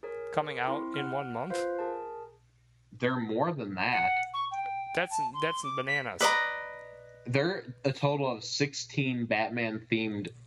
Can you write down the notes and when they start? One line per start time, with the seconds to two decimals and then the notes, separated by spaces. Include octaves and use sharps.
0.03 G#4 A#4 C#5
0.68 C4 E4 C6
0.94 F#5 F6
1.50 F4 B4 C5 F5
1.79 G#4 A#4 A5
3.91 F#5
4.33 C#6
4.51 G5
5.10 A5
5.34 C6
5.63 D6
5.87 B6
6.21 B4 D5 D#5 A#5